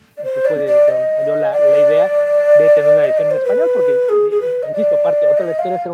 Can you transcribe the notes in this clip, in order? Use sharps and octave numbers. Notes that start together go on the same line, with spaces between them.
D5
C5
D5
D5
D#5
D5
D#5
D5
C5
B4
G#4
G#4
B4
D#5
D5
D#5
F5